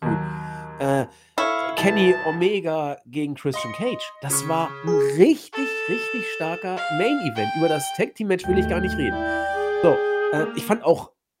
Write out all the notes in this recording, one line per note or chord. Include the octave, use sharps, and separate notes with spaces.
D#2 F#3
E4 A4 C#5 F5 C#6
C2 E3 A5
D#5 C6 C#7
C#3 C#6
G#4
A4
F5
G5
D#2 G#2 A3 G5
E4 D5
G#4
A#3